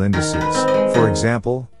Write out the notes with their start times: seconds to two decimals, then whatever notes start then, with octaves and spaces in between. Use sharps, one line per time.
0.13 D#3 A#4
0.33 D#3
0.41 B4
0.54 C4
0.68 D#5
0.74 G#3
0.94 D#3 D#5